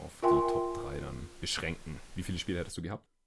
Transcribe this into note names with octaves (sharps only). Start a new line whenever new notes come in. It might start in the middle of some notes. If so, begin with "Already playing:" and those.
F4 A#4 E5 G5 G#5 C6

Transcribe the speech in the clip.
auf die Top 3 dann beschränken. Wie viele Spiele hättest du gehabt?